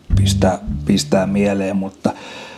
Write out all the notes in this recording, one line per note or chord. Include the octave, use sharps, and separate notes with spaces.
D2 G2
D2 D3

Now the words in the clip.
pistää, pistää mieleen, mutta,